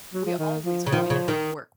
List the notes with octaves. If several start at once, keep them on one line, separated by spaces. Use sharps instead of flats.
F#3
F3
D#3
F3
C#3
D#3 F3
C#3
D#3